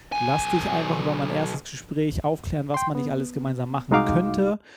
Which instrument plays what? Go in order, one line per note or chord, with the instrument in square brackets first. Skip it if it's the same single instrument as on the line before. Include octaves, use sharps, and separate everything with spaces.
[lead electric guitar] B1 G#5
[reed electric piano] G5 C6
B3
C2 G#3 D#4 F#4 F5 D6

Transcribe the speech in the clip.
Lass dich einfach über mein erstes Gespräch aufklären, was man nicht alles gemeinsam machen könnte.